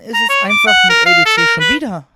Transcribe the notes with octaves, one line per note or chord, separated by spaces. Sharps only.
A#5
C#5
D6
F#5
A#4
F5
A4
A#4
B4